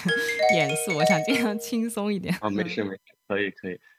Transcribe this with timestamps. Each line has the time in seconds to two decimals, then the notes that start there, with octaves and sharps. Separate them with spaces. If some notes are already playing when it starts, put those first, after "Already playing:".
0.08 A#4 G#6
0.29 C7
0.39 D#5 F#5
0.49 C#7
0.61 C#7
0.69 A#4 D#7
0.90 C#7
1.00 D#5 F#5
1.10 C#7
1.30 A#4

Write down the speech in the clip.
严肃，我想尽量轻松一点。啊，没事没事，可以可以。